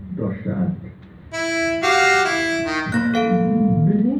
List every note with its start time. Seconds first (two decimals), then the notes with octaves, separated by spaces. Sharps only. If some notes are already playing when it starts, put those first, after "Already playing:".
1.33 E4
1.83 F#4 G4 F5
2.25 E4
2.65 D#3
2.92 A#3 C5 B5 F#6 A#6
3.14 A4 F5 D7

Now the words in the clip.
داشتند بدین